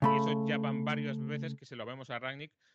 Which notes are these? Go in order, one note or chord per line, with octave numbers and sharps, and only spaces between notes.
C#3 A3 B5